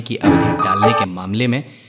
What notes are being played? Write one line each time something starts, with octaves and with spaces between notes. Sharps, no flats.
F2 C#3 E3 D4
D6 D#6
A4 D5 G5 G#5